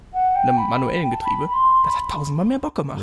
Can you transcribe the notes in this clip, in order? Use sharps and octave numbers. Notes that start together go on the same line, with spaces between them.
F#5
G5
B5
G5
A5
B5
B5
C6
B5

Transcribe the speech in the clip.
einem manuellen Getriebe. Das hat tausendmal mehr Bock gemacht.